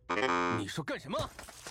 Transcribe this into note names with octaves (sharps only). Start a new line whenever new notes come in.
F2
G#2
C3
F2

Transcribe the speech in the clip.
你说干什么？